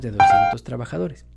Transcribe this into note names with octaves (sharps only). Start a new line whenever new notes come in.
G5
F5